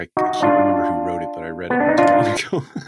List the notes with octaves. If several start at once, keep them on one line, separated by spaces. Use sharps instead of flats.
D#4 F#4
D4 F4
B3
D4
D#4
D4 F4